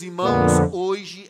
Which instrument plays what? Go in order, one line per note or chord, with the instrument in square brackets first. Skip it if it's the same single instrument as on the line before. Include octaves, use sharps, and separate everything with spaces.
[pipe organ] F2 D3 [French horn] A#2 [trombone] B3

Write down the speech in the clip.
irmãos, hoje